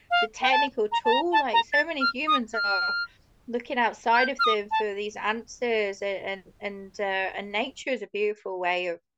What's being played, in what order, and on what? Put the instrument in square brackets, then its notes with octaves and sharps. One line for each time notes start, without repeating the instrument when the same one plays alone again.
[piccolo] F5
G5
A5
A#5
A5
A#5
A5
A#5
A6
F6
D#6
F6
F6
G6
F6
D#6
A5